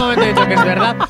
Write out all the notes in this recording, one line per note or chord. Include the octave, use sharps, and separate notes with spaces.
C3 F#3 G3 B3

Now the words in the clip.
momento he dicho que es verdad.